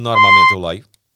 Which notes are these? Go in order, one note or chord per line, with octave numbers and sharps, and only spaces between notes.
C6